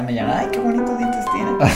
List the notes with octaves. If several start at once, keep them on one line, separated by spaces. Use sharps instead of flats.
C#2
G4
G4
B3
F#5
C6
G3